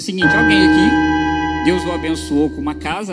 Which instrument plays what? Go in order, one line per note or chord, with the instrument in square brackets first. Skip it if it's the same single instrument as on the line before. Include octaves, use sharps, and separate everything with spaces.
[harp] E1 D#2 D4 [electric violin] G#5 B5 [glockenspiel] G6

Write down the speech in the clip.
seguinte: alguém aqui, Deus o abençoou com uma casa,